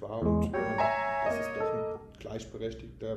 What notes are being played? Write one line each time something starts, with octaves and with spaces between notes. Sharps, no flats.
E2 G#3
F#3 G3 A#3 C#5 G5
E5 G#5 A#5
A#3 D#5
A4